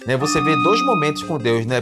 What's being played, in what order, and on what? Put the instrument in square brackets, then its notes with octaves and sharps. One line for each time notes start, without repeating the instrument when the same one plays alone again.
[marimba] F#3 D4 [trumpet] D#6